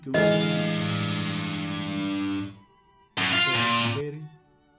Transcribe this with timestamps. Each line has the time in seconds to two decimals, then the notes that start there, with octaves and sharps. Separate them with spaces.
0.14 G2 E3 G#3 D#5 F5
3.18 F#2
3.33 F4 F5
3.56 A#2